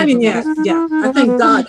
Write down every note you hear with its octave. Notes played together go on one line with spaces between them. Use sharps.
A3
A#3
D#4
D#4
E4
D#4
C4
C#4
B3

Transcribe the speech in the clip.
I mean, believed. yeah, yeah. I thank God.